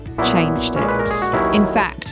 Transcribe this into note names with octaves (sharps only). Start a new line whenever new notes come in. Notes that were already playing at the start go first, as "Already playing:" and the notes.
A#2 F#3 B3 E4
A#2 G#3 C#4
B4
A#4
G#4
F#4
D#2 D#3 F#3 C#4 E4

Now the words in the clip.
changed it. In fact,